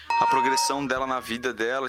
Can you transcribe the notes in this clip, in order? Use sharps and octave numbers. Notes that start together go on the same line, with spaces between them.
A#5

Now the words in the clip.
a progressão dela na vida dela.